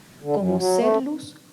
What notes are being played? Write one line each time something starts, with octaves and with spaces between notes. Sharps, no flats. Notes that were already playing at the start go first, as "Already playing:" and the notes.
D3
F#2
F#3
A3